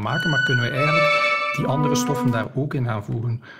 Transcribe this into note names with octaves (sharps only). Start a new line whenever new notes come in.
F#6
D5 D6 E6 C#7
B3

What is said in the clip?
maken, maar kunnen we eigenlijk die andere stoffen daar ook in gaan voegen.